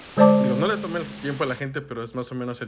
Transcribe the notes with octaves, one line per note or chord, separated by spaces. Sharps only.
D3 G#3 C5 D5 A5 D6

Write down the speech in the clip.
Digo, no le tomé el tiempo a la gente, pero es más o menos el